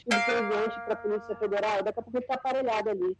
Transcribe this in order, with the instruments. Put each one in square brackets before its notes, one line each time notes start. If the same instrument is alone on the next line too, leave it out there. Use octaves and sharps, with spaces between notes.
[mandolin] A#3 F5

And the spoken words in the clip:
subserviente pra Polícia Federal, daqui a pouco ele tá aparelhado ali.